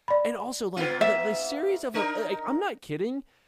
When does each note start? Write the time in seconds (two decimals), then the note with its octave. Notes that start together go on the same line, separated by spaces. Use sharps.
0.08 D5 B5
0.76 G#2 B3 F4
1.01 E5
1.94 D4 D#4 A#4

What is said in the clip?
and also like the the series of a, like I'm not kidding,